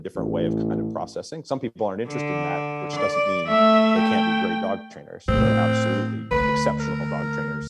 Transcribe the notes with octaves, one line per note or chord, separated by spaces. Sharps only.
A1
D3
D5
A3 E5
G5
A2 C4
D2 B4
A#4